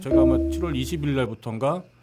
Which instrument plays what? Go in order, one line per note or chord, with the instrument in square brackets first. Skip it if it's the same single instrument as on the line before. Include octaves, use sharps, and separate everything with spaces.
[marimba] D2 E4 D#5